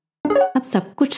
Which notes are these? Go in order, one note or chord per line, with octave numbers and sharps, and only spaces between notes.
D4
G#4
C#5
F#5